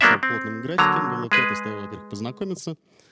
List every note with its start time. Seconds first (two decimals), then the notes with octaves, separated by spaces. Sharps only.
0.01 F#3 A#3 B3 D4 D5 E5
0.23 C4
0.78 D3 F#3 A#3 A#5
1.32 G#3 G#4 B4